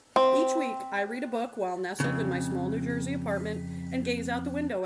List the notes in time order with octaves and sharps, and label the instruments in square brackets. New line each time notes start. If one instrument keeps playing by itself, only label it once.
[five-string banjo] C4
[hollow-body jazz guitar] F2 C#3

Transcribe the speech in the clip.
Each week, I read a book while nestled in my small New Jersey apartment and gaze out the window